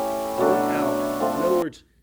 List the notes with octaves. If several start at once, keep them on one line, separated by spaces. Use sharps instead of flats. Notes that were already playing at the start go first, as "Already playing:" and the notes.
Already playing: A3 C#4 E4 G4
B2 F#3 A3 D4
F3 A3 C4 F4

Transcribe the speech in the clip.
Work out. In other words,